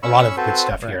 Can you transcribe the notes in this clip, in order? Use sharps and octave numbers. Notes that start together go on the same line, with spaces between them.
C#4 B5 C#6 E6
C4 F#4 A4 B4 C5